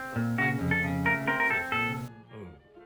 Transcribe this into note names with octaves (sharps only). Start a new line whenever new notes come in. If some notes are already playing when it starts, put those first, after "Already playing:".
Already playing: C4
A#2
C#3 F#4
F2
A4
C#3
A3 A#4
C4 A#4
A#4
C4 A4
A#2 A4